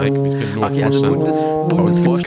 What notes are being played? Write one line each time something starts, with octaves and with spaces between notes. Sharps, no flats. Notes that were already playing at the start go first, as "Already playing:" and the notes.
Already playing: C#3
C#3
D#3
F3